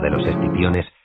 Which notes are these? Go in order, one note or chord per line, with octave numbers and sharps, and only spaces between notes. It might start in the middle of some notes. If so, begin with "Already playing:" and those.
Already playing: F#3
A2 C#3 F3
A2